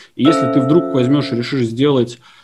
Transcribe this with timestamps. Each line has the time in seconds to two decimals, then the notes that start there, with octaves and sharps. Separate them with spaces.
0.25 C#4 A4 C5 E5 F5 E6